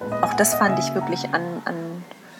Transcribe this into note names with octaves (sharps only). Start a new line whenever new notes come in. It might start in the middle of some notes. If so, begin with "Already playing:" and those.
A#2 G#3 B3 B4
B4 D#5
G#5
F#5
E5
D#5 F#5
C#3 F#3 A#3 E5 G#5
F#5 A#5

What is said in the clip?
auch das fand ich wirklich an, an